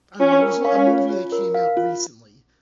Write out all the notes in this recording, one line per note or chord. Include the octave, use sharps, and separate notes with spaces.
C#4 F4
A#4
C#4 F5
F4
F4
A#4
F5
F4